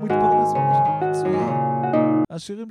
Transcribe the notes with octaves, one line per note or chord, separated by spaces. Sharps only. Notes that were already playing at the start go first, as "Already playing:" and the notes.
Already playing: D#3
G#2 F#4
G#2
C#3
D#3
D#3
F#4
F#2
G#2
A#2
C#3
F#4
A#2 D#4